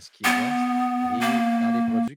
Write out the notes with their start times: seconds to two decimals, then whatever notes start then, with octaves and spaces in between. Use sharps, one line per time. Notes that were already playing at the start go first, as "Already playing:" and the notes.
0.24 B3
1.21 A#3